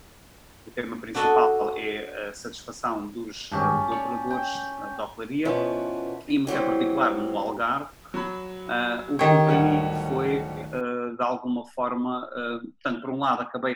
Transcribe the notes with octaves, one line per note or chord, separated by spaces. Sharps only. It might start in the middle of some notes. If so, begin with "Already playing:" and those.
D4 F#4 A4 D#5
G#1 G2 C#4 G4 A5
C#5 D5
G5
B2 F3 B3 C#4 E4 B4
E3 F#3 G3 C4
F#3 B5
D#3 G4 C#5
D1 G3 F#5